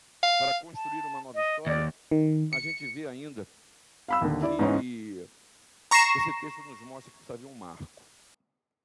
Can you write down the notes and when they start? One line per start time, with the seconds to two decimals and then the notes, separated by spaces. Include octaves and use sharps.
0.23 F5
0.75 A5
1.35 D#5
1.67 D#2 D5
2.11 D#3
2.53 C#7
4.08 F5 B5 E6
4.22 D#2 D3
4.42 E4 D5
4.59 G#2 E3 B3 C#4 D#4
5.91 A#5 C#6 A#6 C7 E7